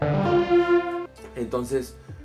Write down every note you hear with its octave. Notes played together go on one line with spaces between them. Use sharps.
D3
G3
F4